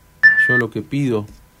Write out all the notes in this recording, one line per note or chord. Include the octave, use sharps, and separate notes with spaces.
A6